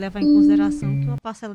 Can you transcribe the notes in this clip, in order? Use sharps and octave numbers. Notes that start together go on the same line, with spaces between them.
D4
C#3